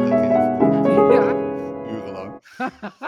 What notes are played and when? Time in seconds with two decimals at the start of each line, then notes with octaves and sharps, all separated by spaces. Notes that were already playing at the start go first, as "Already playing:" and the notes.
Already playing: B2 G#3 C#5
0.11 E5
0.30 E5
0.35 F#5
0.60 C#3 E3 G#3 E5
0.85 C#5
0.97 G#4
1.10 B4